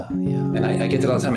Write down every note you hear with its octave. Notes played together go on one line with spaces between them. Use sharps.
F#3 C#4
C#3 G#4
F#3 C#4
F4
C#3 F#4
F#3 C#4
A#2 F4
F3 G#3